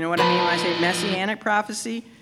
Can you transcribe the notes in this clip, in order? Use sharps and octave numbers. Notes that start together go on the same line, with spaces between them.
A#2 F3 D#4 B4 A5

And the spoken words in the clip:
know what I mean when I say messianic prophecy?